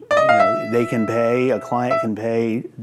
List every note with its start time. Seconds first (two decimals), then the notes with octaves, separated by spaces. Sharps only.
0.11 D5
0.17 D#5
0.29 F5
0.40 E5
1.91 E5